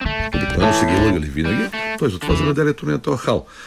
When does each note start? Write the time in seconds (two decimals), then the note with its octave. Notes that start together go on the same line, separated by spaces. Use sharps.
0.01 C4
0.05 D3 A3
0.19 A2
0.34 A2 G3
0.48 C3
0.57 G2
0.61 A2 E3
0.89 D3
1.45 G3
1.74 A3
2.23 D3
2.29 E2 E3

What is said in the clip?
защото обикновено са ги лъгали винаги, той затова земеделието не е на този хал.